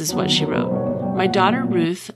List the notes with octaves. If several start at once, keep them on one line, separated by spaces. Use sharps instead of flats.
F#3 B3
D#3
F#3 B3 A#4
B2 B4
C5
G3 B3 C#5
B2 D5
G3 B3 G5
A#2 F#5
F#3 A#3
A#2
F#3 A#3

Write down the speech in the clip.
is what she wrote. My daughter Ruth